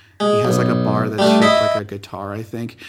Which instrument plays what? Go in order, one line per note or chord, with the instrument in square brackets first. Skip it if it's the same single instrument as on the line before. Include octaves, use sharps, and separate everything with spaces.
[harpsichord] G#3
B1
G3 A3 D4
E4 D#5 E5